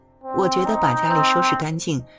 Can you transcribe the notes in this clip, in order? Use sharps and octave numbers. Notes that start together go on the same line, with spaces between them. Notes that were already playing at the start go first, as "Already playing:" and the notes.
C4
D#4
C4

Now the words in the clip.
我觉得把家里收拾干净，